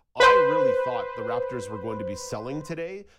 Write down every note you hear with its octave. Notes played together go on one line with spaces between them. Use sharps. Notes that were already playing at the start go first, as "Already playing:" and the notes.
B4 C5